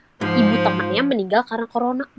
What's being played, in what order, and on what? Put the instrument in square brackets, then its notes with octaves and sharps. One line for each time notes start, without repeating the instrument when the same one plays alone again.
[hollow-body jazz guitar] G#2 [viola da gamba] F3 [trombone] C5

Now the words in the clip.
ibu temennya meninggal karena corona.